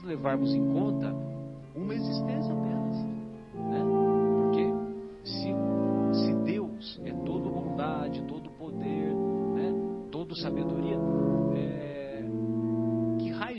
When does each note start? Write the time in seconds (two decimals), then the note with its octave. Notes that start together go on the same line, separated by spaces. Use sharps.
0.11 C#3 E3 A3 C#4
1.82 C#3 F3 A3 D4
3.53 A2 E3 A#3 E4 G4
5.24 A2 E3 G3 C#4
6.96 E2 C#3 F3 A#3
8.67 A2 F3 A#3 C#4 G4
10.38 C#2 C#3 E3
12.10 A#2 A3 E4